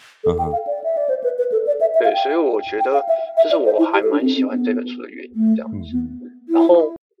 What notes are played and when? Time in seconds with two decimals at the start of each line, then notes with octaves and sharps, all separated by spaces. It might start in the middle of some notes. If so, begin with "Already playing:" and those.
0.24 A4
0.39 G5
0.52 F5
0.67 D5
0.84 E5
0.97 D5
1.09 C5
1.24 B4
1.39 B4
1.52 A4
1.67 D5
1.81 E5
1.94 E5
2.04 F5
2.14 G5
2.80 G5
2.94 F5
3.09 E5
3.37 E5
3.51 D5
3.65 C5
3.79 E4
3.94 G4
4.03 A4
4.12 D4
4.22 C4
4.36 C4
4.50 B3
5.35 A3
5.92 B3
6.49 E4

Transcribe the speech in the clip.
嗯哼，对，所以我觉得这是我还蛮喜欢这本书的原因，这样。子嗯然后